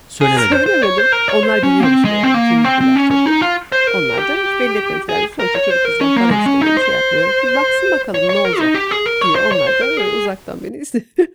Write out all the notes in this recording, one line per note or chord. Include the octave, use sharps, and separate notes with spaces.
G#4
A#4
C5
C5
C#5
C5
A#4
C#5
C5
C#4
A#3
C4
G#3
C4
A#3
C4
C4
C#4
C#4
D#4
F4
C5
A#4
G4
G#4
A#4
C#5
C5
A#4
C#4
A#3
G#3
C#4
D#4
C5
C#5
C#5
A#4
D#4
G4
G#4
A#4
C#5
C5
C#5
C5
A#4
G#4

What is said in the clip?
Söylemedin. Söylemedim. Onlar biliyormuş meğer cin gibiler tabii. Onlar da hiç belli etmemişlerdi. Sonuçta çocuk bizden para istemiyor, bir şey yapmıyor. Bir baksın bakalım ne olacak diye onlar da öyle uzaktan beni izliyor.